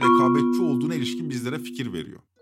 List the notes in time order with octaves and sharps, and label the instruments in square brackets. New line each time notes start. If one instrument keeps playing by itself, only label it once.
[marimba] B3 F4 C#6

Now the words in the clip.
rekabetçi olduğuna ilişkin bizlere fikir veriyor.